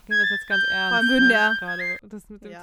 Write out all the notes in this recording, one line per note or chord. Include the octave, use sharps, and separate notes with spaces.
G#6
A6
G6
G#6
C7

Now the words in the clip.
Ich nehme das jetzt ganz ernst. Vor allem würden ne, der- gerade das mit dem Ja.